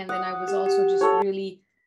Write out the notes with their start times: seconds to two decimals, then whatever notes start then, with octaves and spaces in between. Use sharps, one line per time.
0.09 F#5 D#6
0.48 G4
0.66 G4
1.01 A4 C#5